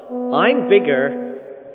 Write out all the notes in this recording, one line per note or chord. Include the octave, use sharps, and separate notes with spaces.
B3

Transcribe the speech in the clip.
I'm bigger